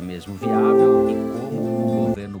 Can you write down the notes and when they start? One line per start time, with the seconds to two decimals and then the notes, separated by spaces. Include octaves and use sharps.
0.43 A2 A3 C4 G4
1.49 A#2 A3 C4